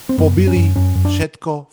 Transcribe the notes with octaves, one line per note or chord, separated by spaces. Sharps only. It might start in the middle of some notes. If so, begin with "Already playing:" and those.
C4
F#2 B3
F#2
C#4
F#2
F#2 C#4
F#2
D4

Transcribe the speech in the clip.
pobili všetko